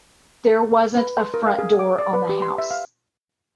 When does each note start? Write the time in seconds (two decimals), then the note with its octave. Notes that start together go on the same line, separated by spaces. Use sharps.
0.97 B4
1.18 C6
1.34 A#4
1.46 F5
1.59 G#4
1.79 D6
1.98 D5
2.13 B4
2.29 G4
2.42 C6
2.58 E5
2.71 F5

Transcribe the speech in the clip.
there wasn't a front door on the house.